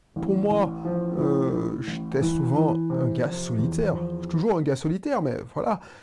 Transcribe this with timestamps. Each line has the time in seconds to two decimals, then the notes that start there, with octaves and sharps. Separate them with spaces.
0.16 A1
0.50 A1
0.85 F3
1.19 A2
1.54 A2
1.87 A1
2.21 E3
2.56 E3
2.90 C3
3.25 F3
3.59 E2
3.93 F3